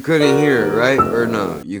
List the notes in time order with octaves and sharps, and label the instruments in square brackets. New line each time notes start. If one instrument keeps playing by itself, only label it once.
[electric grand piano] F#4 A#4 D5
[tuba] D#2
[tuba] F1 [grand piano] E6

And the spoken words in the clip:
couldn't hear it, right? Or no? You